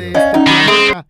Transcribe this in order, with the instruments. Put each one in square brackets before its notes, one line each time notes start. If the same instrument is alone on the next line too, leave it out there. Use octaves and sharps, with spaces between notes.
[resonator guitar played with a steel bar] C#4 [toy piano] D5 D#5 F5
[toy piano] C#4 [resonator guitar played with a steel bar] D#4
[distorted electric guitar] D#3 [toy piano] B5 D6
[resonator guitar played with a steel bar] G#3 [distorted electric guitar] C4